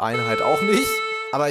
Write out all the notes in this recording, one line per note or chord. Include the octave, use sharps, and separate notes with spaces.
A4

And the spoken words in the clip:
Einheit auch nicht. Aber